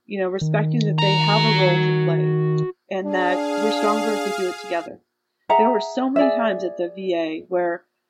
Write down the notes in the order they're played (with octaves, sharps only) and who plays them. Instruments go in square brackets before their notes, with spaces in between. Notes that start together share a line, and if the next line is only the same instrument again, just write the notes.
[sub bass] D#3
[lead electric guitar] F#4 A#5
[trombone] D4 [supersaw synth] G#4 F5
[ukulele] G#4 E5 F#5 A#5
G#4 D5 E5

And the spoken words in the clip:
You know, respecting that they have a role to play, and that we're stronger if we do it together. There were so many times at the VA where